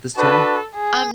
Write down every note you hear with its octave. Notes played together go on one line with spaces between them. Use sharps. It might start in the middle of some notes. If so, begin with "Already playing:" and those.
D4 F#4 A4 B4
G#4